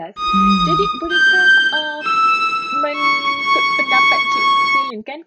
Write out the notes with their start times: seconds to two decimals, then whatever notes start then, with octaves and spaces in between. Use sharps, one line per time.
0.19 D#6
1.11 G6
2.03 E6
2.95 C#6
3.42 C#6
3.88 C#6
4.34 C#6